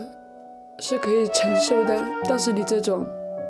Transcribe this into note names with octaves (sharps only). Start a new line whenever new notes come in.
C#5
E5
A#4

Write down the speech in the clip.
是可以承受的，但是你这种